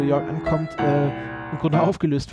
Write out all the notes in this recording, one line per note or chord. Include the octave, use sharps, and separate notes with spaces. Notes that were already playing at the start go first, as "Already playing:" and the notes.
Already playing: D#2 C#3 E3
F5
E5
C2 A#2 F#5
A#2 F5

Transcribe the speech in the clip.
York ankommt, äh, im Grunde aufgelöst